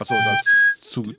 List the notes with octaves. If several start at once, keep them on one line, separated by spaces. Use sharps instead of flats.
G5
G#6